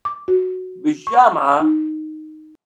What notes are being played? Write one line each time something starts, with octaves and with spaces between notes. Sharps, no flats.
D6
F#4
C#6
D#4